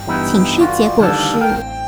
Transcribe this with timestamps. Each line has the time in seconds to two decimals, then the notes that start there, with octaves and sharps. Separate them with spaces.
0.07 E3 G3 B3 D#4 E4
0.60 E3 F4 F#4
0.99 D2 D#3 E3 G3 D4 A4
1.41 A#4 G5